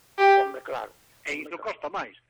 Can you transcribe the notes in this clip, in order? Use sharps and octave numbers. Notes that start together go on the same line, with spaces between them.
G4